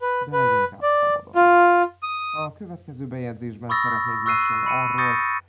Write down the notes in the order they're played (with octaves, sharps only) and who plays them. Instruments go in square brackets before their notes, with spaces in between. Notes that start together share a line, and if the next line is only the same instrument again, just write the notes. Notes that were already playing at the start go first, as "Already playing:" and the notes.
[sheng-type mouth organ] B4
B4
D5
F4
D#6
[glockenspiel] B5 C#6 D#6 E6 A6 A#6
C#6 E6 F#6 C7 D#7
B5 C#7 D#7
C#6 D#6 G6 A6 A#6 C#7